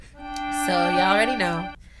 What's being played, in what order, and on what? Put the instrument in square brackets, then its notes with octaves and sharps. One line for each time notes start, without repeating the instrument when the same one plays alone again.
[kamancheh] D4 G5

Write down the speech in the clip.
So y'all already know.